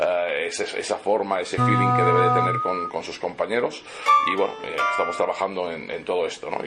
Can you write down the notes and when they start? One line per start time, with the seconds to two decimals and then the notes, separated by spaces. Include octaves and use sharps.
1.58 B2 B3 D#6
4.06 C#5 A5 D6
4.37 A4
4.78 D5 D#5 F5 B5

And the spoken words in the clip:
ese, esa forma, ese feeling que debe de tener con, con sus compañeros y bueno, eh, estamos trabajando en, en, todo esto ¿no?